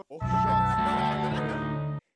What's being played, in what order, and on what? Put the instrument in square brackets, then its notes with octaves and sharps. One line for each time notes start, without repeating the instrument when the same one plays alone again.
[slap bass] B1 F#2 F3 [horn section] E5 A5
[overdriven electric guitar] D2 [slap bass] G3
[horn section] A2 D#4 [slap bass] D3